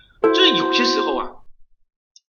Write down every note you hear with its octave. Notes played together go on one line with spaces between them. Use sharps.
E4 F#4 A4 C5